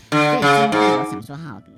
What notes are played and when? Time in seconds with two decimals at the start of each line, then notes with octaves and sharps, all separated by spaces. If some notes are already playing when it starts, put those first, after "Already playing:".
0.12 D3
0.42 C#3
0.72 G#2